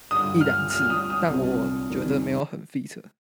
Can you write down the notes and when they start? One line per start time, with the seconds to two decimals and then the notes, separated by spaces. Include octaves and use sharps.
0.11 G2 D3 G3 D#6
0.41 F6
0.70 D2 D3 G3 F6
0.90 D#6
1.10 D#6
1.30 C2 C3 G3 D4
1.90 F2 C3 D#3 G3